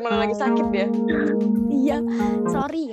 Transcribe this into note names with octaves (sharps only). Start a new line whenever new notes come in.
G#3
A#3
G#3
F3